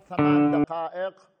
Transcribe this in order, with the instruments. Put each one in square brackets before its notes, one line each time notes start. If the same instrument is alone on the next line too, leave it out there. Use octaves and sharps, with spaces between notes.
[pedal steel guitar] D3